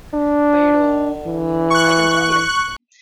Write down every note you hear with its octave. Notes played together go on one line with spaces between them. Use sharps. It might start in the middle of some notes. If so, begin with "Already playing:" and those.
D4
E3
C#6 F#6